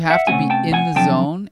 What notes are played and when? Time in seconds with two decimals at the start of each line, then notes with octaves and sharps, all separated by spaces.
0.10 E5 F#5
0.27 C3 F3 A3 C#4 F#5 G#5
0.50 G5 A5
0.73 F#5 G#5
0.95 F2 D3 F#3 G5 A5